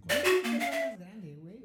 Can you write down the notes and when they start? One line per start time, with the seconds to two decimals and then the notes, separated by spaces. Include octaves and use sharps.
0.10 D5
0.24 F#4
0.44 A#3
0.60 F5
0.72 E5